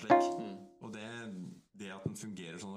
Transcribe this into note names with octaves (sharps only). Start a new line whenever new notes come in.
C#4 D#4 F4